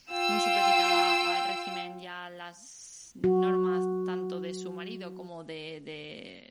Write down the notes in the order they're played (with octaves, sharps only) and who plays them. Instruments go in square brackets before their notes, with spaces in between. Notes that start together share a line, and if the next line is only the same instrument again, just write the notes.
[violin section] F4 G5 E6
[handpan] F#3 F#4